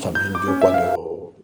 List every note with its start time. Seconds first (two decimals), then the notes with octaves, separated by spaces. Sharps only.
0.15 G6
0.35 D6
0.48 C#4
0.61 E5
0.74 F5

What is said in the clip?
también yo cuando,